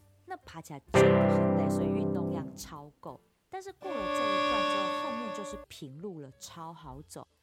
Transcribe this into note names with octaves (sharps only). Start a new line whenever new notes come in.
G2 C3 E3 C4 D4 G4
D4 C#5